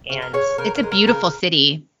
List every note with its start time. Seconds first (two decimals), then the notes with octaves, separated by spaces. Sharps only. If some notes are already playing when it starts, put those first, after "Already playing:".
0.10 C#3
0.22 A#4
0.33 G#3 C#5
0.58 C#3 A#4
0.75 A#4
0.83 G#3
0.92 A#4
1.07 C#3 A#4